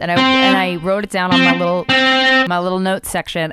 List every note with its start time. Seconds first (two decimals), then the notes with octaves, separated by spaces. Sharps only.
0.17 C4
1.32 C4
1.89 C4